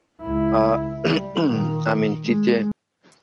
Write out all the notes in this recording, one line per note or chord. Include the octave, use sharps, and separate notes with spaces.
C#2 E4
G3
A#2 D#3
G#3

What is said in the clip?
a, amintite